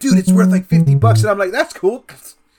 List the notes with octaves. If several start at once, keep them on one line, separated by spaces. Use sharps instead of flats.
F#3
F#3
E3
C#3
A2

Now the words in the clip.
"Dude, it's worth like fifty bucks," and I'm like, "That's cool."